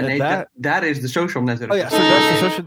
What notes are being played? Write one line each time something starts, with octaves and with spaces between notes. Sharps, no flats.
C#2 D#4 A4 A#5